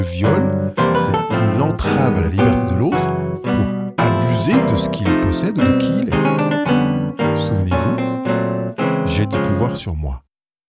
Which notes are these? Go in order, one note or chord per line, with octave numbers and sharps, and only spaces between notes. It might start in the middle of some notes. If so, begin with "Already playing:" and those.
Already playing: C5
G2 D3 F#3
F2 C3 E3 G3 A#3 C5
B4
A4
A2 F3 A3 C4
G2 D#3 G#3 B3
A#2 F#3 B3 G4
F#2 C#3 E3 F#4
B2 G3 B3
E2 C3 F3 A3 C4 E4
E2 C3 E3 G3 A#3
C3 F3 A3 D#4
B2 G3 C4
C3 D#3 G#3 C4 D#4
C#4
D4
D4
F2 D3 G3 B3 C#4
G2 D#3 G3 A#3
A#2 F#3 A3 C#4
C4
A#2 F#3 A3 C4
C#3 E3 G#3 C4
C#3 F3 G#3